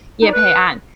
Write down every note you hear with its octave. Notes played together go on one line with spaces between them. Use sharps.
D#4
D5
B4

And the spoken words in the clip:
业配案。